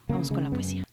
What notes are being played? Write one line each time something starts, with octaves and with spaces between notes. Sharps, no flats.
C#3 A#3
C#3 G#3
F#2 B3